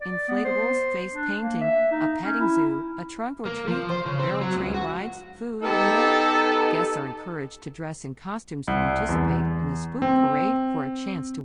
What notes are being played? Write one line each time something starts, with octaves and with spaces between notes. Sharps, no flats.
D5
B3
C5
D4
A#3
E5
D#4
C#4
E4
A#3
F3
C5
C#3
C4
F#3
C#2
F#4
B3 D#4 G4 A4
C2
E2
C4